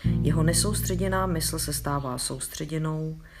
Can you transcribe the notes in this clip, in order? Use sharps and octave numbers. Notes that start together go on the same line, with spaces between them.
A#1 A#2 D#3 F3